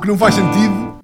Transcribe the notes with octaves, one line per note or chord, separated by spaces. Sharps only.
F2 A2 B3 D4